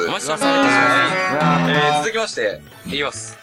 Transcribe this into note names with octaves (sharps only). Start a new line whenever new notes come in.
C#4
B2
F#3
E2
D3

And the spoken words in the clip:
うんお待ちされてしまいまはいした。続きまして、いきます。